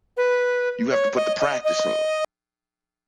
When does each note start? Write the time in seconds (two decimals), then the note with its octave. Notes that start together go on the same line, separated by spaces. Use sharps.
0.17 B4
0.91 C#5
1.15 D#5
1.40 D#5
1.65 D#5